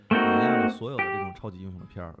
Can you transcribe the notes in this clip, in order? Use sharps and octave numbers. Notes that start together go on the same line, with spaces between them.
A3 A#3 C4 D#4 F#4
G4